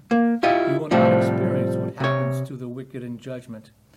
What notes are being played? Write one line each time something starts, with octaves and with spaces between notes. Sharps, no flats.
A#3
E4 F4 G4 D#5
A2 C3 F3 G3
C3 C#5